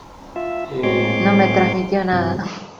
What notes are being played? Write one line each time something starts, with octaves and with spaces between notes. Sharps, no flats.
F4 E5
A2 G#3 C4 C#5 C6 D6
G2 C3 F3 F#3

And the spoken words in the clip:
Eh, no me transmitió nada.